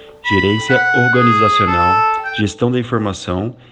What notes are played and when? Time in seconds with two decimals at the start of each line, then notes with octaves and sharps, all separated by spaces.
0.26 B5
0.70 F#5
1.14 G#4
1.67 A4
2.25 G5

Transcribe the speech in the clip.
gerência organizacional, gestão da informação